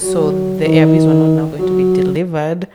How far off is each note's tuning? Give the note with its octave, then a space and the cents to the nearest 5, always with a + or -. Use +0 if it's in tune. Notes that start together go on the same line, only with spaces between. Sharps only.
F#3 +20
D#3 +35
F#3 -5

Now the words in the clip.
so the ARVs were not now going to be delivered